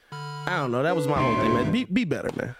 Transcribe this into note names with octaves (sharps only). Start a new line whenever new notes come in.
D3 B5 F6
D4 B4
G1 D2 B2 D#4 E5 C6